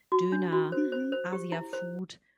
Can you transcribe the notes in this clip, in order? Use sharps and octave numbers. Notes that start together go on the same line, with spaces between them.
F#4
D4
F#4
C5
C5
C5
G4
E4
C5